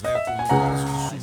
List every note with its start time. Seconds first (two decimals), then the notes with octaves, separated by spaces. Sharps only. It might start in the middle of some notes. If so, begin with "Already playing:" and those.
0.05 D#5
0.15 E5
0.27 F#5
0.39 G#5
0.49 C#2 C#3 G#3 F#5 A#5